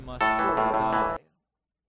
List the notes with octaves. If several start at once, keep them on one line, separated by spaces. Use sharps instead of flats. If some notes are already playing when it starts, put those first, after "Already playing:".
A2 A4
E3
A2
A2
E3